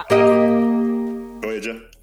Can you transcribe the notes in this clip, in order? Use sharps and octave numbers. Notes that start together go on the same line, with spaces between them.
A#3 G4 D#5